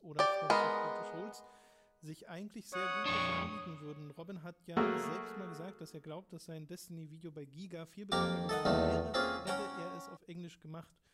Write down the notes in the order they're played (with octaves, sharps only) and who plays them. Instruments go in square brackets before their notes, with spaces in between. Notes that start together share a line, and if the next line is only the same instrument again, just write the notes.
[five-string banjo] G4 D5
G#3 B3 A#4
[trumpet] C#5 [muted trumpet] F#5 [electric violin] D#6
[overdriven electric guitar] F2 D4 [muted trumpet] C#6
[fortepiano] F#3 A3 A#3 F#4 G#4
[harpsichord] F2 A#3 G4 A#5 D6
A4 D#5 F#5
E2 A#2 D#3 A3 D#4
A#3 C4 C#4 F4 G#4
C#4 C#5 F#5 G5 A#5